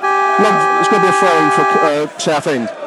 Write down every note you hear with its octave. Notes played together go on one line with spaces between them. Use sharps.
G4 G#5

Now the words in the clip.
Long, it's going to be a throw-in for uh, Southend.